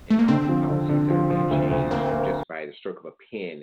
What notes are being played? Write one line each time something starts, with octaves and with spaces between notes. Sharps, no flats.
A3
A#3
D3 C4
F3
D3
D3
F3
F3
D2
D2
A#3 C4
A#3